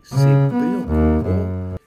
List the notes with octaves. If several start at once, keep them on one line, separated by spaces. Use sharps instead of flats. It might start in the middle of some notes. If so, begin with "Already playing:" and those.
C#3
B3
D#2
F#2